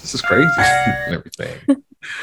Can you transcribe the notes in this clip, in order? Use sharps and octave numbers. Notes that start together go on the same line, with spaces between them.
F5
C2 D5 F#5 G#6 A#6